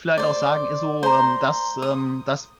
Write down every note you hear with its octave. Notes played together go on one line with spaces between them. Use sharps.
C5 D5
C5 A#5
D#6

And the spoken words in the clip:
vielleicht auch sagen, ist so ähm, das, ähm, das,